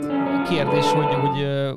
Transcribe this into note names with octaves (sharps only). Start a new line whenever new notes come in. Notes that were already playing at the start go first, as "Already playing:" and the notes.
Already playing: D3
C#4
F#2
C#4
F#2 F4
G#3 A4
B4
D3 A4
B4
A4
F#2 B4
A4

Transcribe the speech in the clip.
kérdés, hogy, hogy